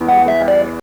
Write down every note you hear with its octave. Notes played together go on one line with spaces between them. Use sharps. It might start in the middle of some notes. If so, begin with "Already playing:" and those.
Already playing: E2 E3 B3
F#5
E5
D5